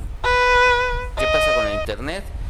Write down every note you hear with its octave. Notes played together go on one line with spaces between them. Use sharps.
B4
D#5